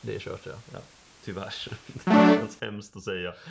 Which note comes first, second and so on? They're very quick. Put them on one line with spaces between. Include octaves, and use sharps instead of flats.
F#3 A3 D4